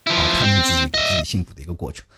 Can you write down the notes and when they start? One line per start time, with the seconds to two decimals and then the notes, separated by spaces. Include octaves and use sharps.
0.07 F3 E4
0.43 C4
0.94 D#5 E5